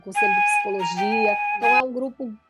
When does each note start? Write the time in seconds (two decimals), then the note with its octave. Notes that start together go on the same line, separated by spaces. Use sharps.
0.15 G#5
0.80 A#5
0.96 G5
1.12 G#5
1.62 G#5